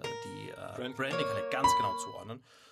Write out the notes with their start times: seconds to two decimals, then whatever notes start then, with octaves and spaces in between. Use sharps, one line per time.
0.04 A#4
1.11 A#3 C#5
1.64 B5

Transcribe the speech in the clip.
die äh, Branding-Kanäle ganz genau zuordnen.